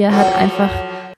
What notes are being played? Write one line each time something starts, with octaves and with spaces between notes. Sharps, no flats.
F3 F#3 A4